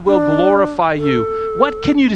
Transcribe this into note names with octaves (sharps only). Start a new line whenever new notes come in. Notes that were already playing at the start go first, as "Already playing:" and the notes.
D4
A4